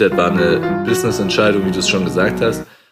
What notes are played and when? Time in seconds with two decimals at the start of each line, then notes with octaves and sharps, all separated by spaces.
0.11 G3 F4
0.30 G2
0.37 F#4
0.50 E3
0.63 F4
0.69 G2
0.88 F3 F#4
1.07 A#1
1.26 F3
1.45 F3
1.64 B1
1.83 G#3
2.02 B2
2.21 B1
2.40 D#3